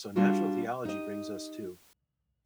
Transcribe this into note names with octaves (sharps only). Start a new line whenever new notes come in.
G3 D4 F4 F#4 A#4
D#4 G4 D#5